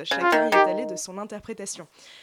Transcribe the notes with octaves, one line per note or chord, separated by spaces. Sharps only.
C#3
F4
D#3
D#3 G4